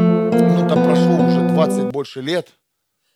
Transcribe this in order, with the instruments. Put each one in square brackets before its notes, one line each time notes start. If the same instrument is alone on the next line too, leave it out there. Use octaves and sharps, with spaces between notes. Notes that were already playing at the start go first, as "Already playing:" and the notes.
Already playing: [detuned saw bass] F3 [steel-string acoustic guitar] A3
[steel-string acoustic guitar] A#3
B3
B3
[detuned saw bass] G3